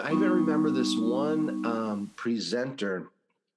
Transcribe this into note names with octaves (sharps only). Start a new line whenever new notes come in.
G3 B3 D#4 C#6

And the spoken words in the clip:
I even remember this one um, presenter